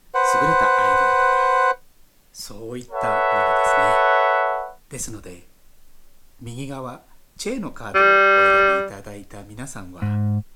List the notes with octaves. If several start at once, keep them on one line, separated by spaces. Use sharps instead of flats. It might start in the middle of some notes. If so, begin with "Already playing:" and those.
B4 C5 F#5
A4 B4 C#5 E5 F#5
G3
G#2